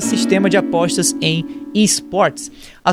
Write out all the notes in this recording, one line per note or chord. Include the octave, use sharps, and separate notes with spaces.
A#3 C#4 D4 E4 F#4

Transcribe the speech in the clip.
sistema de apostas em esportes. A